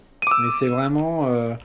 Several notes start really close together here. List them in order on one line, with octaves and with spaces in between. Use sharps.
D#7 D6 E6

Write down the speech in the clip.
Mais c'est vraiment.